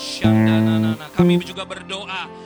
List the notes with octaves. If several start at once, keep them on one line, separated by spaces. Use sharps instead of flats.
A2
F3